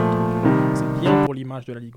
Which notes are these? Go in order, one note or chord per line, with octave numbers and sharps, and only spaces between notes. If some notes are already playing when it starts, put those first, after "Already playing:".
Already playing: A#2 F3 A3
C3 D#3 G3
D3 G3 D4